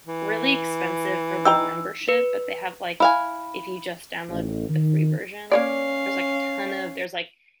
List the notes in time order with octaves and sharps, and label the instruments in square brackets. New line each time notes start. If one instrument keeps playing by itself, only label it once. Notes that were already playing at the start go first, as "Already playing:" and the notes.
[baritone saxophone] E3
[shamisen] D#4 G5 A#5 [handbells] E6
[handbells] B4
[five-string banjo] E4 F5 G#5
[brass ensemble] A1
D#3
[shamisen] A#3 C#5 D5 [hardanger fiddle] C#4 F5